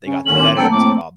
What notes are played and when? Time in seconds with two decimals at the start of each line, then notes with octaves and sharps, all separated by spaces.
0.06 C#3 C#4
0.26 D#2 D3 D#3 C#4 F#7
0.37 C4 D6
0.57 D3 F#3 A3 A#3 C4 A4 G5
0.71 A2 C4 D6